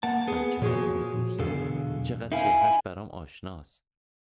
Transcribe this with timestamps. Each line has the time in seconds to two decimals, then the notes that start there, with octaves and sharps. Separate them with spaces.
0.03 A#3 F#5 A5
0.28 B3 G#4
0.62 A#2 F3 F#4 G#4 C#5
1.39 B1 E2 D3 G#4 A4 F5
2.32 D#4 E4 E5 F5 G#5